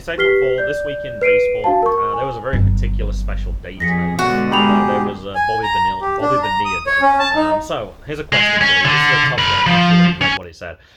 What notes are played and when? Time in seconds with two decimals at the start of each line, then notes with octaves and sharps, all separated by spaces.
0.18 G4 B4 F6 B6 C7 G7
0.58 D5 G6
1.21 B4 C7 D7 D#7
1.64 D4 F#4 F5 A5
1.83 A#4 C#6
2.14 G#5
2.53 G1 F#3
3.80 F2 G#4 A#6 B6 C#7
4.19 B2 D3 G#3 F#4
4.51 G4 G#4 A#5 B5 F7
5.35 G#5
5.63 A#5
6.01 G4
6.21 D4
6.43 A#5
6.65 D#6
6.87 C#5
7.01 C#4
7.19 A5
7.36 D#4
8.32 G#3
8.61 C#4
8.85 D3
9.38 A#4 B5
9.67 F3
10.21 C#4